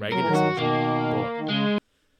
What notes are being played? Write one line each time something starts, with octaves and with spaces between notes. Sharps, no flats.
F#3 A#4
E3
D#3 F#3
F#4
B2 D#3 A#3
D#3
C#3 G#3